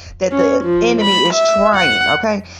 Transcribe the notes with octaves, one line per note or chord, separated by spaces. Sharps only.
C#4
F3
B5
E5
F#5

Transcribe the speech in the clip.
that the enemy is trying, okay?